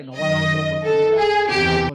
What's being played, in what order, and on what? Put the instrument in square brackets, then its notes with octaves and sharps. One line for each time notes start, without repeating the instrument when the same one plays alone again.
[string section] F#2 D#3 D#5
A4
G#4
E2 C3 E3 G4